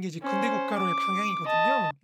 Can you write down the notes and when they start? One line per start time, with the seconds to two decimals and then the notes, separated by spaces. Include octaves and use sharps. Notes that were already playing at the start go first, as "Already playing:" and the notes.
0.22 C#4 C5
0.76 D6
1.45 D#5 A5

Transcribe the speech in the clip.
게 이제 근대 국가로의 방향이거든요.